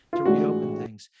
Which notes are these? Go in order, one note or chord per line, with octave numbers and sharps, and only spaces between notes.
F4
A1 A2 G#3 D4 F#4